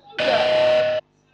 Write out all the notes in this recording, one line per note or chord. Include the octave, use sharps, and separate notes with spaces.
B4 D5 D#5